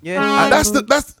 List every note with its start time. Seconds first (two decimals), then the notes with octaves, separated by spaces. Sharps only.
0.17 G#3 C#4
0.64 G#3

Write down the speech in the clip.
Yeah, I- that's the that's.